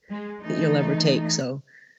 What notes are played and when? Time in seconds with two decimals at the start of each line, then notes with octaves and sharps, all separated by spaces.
0.10 G#3
0.42 E3 A3 D#4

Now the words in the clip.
that you'll ever take. So